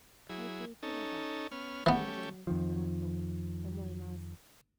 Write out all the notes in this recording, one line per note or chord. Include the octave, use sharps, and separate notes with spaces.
F#3 E4 G#4
C#4 D#4 A4
B3 C#4 F6
E3 A3 B3 C#4 G4
F2 D#3 F3